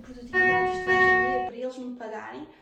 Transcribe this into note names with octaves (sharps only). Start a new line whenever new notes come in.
F#4
F#4